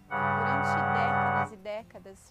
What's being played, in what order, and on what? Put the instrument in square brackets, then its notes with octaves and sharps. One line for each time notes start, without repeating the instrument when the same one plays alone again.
[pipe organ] G2 C#3 G3 F#5